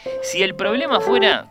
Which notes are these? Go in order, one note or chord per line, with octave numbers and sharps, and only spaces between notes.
C5
C#5
A4
G4